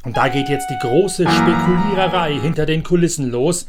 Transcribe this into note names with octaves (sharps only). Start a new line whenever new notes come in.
G#5
F#5
F#2 E3 A#3 G#5
A#5
G#5
A#5
B5
A#5
G#5
A#4
G#4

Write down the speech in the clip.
Und da geht jetzt die große Spekuliererei hinter den Kulissen los.